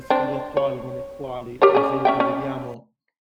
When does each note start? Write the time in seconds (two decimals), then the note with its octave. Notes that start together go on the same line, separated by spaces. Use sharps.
0.10 C4 D4
0.57 C#5
1.62 G4 A#4 C#5
1.75 C#4 G#4
2.05 C#4 E5 G5
2.20 C#4